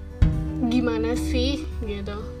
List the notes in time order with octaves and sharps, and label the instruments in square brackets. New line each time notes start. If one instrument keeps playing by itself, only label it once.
[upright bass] D#3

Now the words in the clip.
gimana sih gitu.